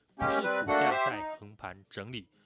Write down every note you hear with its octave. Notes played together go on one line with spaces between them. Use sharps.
G#3 A#3 C#4 G4
G3 C4 B4
A3 A#3 D4 F#4 A4 F#5
G4 C5 E5
D#4